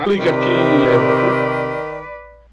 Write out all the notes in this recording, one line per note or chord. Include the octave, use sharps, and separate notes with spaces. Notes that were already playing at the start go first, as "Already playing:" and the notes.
C3 D#3 B4 D5